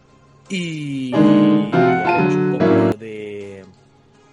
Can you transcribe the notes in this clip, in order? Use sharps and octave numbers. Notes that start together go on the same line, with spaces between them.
D3 D#3 G#3 D4 G#4 D5
C3 F3 C4 F4 F#4
F#5
F4 A5 D#7
D3 F#3
A2 F#3 A#3 C#4 D4 E4